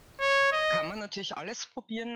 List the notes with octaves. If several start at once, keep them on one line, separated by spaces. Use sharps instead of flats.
C#5
D#5